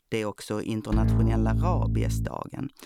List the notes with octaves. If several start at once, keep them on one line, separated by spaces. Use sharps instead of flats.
A1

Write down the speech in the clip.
Det är också internationella rabiesdagen